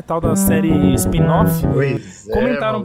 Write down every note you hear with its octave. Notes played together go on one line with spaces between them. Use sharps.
A2 C#3 G3
G2 B2
F#2 A2 F#3
F#2 A2
F#2 A2
F#2 A2
E2 G2 E3
G2
F#2
E2 G2 C#3